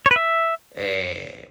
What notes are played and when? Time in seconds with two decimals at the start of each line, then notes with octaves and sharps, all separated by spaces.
0.06 C#5
0.11 B4
0.16 E5